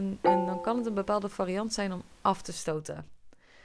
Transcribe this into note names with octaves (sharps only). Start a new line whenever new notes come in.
F4 C5 G5 A5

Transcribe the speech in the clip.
een, dan kan het een bepaalde variant zijn om af te stoten.